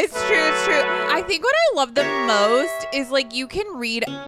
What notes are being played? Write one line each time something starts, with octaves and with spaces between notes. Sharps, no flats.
F#3 A3 A4 B4
G4 A#4 C#5 E5
C#4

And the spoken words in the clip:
It's true. It's true. I think what I love the most is like you can read